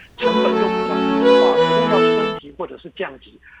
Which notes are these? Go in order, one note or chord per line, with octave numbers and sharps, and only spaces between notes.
F#3 A3 C#4 B4
A4
F#3 A3 C#4
B4
E3 B3 B4
A4